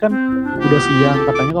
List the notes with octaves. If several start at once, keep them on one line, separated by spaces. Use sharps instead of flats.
C4
D4
B3 G4
C4
A4
D6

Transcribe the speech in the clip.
kan udah siang katanya